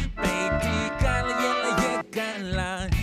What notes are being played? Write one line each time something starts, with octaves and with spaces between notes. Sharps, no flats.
A3 D4 F4 E5 E6
A3 D4 F4
F6
B3 F4 E5 E6
E5 E6
D5 D6
D5 D6
A3 E4 G4 F5 F6
E5 E6